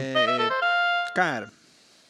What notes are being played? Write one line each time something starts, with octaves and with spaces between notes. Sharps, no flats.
D#5
E5
A4
C5
F5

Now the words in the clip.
É, Cara,